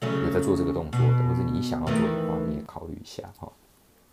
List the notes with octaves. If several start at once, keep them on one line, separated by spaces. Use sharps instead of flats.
C#3 F#3 A3
B2
D#3 E3 A3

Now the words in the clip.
有在做这个动作的，或者你想要做的话，你也考虑一下哈。